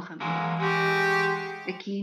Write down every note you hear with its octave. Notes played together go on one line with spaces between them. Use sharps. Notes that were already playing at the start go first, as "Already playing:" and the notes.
E3 F#3 G#3 A#3
G#3 F#4 G4